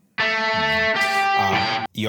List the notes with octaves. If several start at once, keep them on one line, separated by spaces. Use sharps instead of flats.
A3
G4
A2 G5